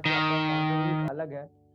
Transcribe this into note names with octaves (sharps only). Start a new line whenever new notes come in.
D#3